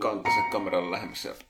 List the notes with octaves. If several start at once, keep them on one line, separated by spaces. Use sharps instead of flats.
A#5 C#7